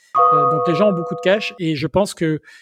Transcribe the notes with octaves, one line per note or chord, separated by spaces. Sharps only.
B4 F5 C#6 D#6